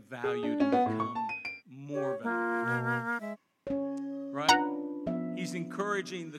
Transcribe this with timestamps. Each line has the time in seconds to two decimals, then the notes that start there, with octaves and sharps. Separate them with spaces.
0.24 G#4
0.43 D4
0.60 C#4
0.72 B3
0.86 A2
1.00 C#6
1.15 A5
1.29 D#7
1.45 D7
1.94 G4 C#5
2.23 A#3 F4
2.65 B2
3.20 G#3 E5
3.67 C#4 C#5
4.49 D4 F4 B4 F#5 A#5
5.06 F3 B3 E5